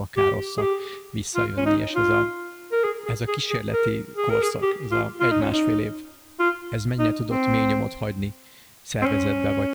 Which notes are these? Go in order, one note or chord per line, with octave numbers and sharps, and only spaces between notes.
G4
G#4
G4
F4
C#4
D#4
F4
A#4
G#4
G#4
G#4
G#4
A#4
G#4
A#4
G#4
G4
F4
F4
D#4
C#4
D#4
F4
D#4
C4
C4
C#4